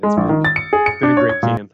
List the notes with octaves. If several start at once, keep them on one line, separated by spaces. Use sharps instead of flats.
G#3
A#1
D#3
A6
C#7
G#4
C#7
D4
C#5
G#6
A#2